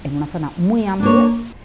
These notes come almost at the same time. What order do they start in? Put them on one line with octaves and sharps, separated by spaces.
D4 A#3 C#5